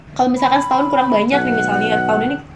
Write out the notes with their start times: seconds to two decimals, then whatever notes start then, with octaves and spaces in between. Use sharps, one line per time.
0.37 B5
1.32 B1 F#5 F#6